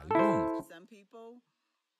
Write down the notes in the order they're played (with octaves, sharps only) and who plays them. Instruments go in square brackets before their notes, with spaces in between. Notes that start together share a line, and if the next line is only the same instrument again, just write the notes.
[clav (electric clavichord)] A4
E4
C5